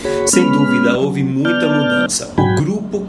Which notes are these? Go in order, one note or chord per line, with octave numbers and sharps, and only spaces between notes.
F#4 G#4 C#5 B5
G#3 B3 C#4 B5 F6
F#3
B3 D5 A5 F6 G6
G#2 F#3 F#4 G5 G#5 B5